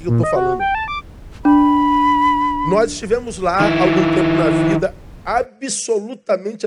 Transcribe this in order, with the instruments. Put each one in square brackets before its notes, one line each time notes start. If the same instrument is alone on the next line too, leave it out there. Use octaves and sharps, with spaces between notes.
[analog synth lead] A#2
D#5
F#4
G5
A5
D6
[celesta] D4 [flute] B5
[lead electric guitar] D#3 E4